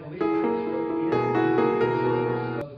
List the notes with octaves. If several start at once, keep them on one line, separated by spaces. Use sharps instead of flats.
E4 G#4
A#3
E4
E4
B2 G#4
E4 F#4
A#3 G#4
B2 A#4
B2
B2